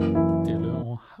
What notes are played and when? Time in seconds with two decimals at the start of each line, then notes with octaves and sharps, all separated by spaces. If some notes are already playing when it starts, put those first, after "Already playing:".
Already playing: F#1 F#2 E3
0.15 E3 E4